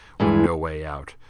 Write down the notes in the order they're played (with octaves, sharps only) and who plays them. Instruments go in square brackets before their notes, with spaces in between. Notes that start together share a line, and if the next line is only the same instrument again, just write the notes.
[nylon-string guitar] G2 E3 G#3